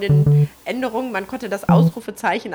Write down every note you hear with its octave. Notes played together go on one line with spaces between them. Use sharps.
D3
D3
F3
E3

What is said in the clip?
den Änderungen. Man konnte das Ausrufezeichen